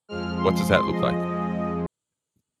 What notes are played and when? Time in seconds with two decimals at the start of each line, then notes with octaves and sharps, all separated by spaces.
0.09 F2 F3 G#3 F6
0.37 C6
0.65 C6
0.93 D#5
1.21 F2 F3 G#3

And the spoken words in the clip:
What does that look like?